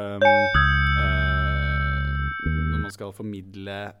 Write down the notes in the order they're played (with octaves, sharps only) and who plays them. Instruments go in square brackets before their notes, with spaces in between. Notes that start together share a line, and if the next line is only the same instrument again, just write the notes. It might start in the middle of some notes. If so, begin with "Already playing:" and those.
[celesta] C#5 G#5 [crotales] G6 C#7
[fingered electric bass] C#2 [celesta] D#6 F#6 G#6 [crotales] E6
[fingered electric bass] D#2